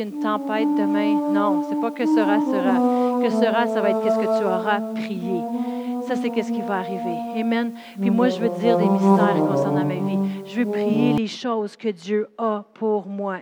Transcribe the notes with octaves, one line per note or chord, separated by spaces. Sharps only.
D4
C#4
D4
D#4
D4
C4
B3
A3
B3
A#3
B3
B3
B3
A#3
A#3
G3
F#3
F3
F3
G3
G3
F3
D#3
C#3
D3
G3
G#3
D3